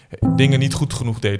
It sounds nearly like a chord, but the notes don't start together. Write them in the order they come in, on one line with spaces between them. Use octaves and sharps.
A2 C4 E3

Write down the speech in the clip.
dingen niet goed genoeg deed.